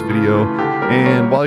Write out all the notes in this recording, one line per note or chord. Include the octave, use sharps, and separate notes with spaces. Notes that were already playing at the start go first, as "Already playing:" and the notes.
Already playing: C#3 E3 A3 F4
C#3
E3 A3
D3 G4
G3 A#3 A#4
D3 C#5